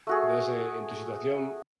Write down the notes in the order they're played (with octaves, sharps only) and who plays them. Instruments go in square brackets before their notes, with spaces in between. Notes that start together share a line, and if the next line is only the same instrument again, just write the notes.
[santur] A3 F#4 G#4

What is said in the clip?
Entonces, eh, en tu situación,